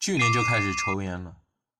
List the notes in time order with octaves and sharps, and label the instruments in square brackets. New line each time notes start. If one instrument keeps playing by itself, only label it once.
[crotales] D6 C7 D#7